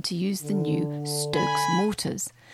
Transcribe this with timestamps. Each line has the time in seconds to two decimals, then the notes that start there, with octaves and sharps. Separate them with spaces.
0.41 D3
1.34 G#5 B5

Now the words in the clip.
to use the new Stokes mortars.